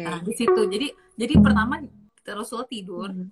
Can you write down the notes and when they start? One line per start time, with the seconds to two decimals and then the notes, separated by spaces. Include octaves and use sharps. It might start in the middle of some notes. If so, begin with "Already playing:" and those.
0.48 F#4
1.35 E2 B2 G#3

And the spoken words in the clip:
nah di situ jadi jadi pertama Rasulullah tidur Hmm.